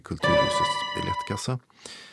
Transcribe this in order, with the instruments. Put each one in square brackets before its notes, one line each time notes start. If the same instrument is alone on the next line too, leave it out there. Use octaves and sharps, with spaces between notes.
[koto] D5 [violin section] B5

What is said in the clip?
Kulturhusets biljettkassa